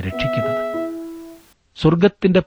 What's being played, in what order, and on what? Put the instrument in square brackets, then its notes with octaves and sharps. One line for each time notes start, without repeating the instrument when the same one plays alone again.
[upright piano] B3 [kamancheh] E5
[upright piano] G#4
E4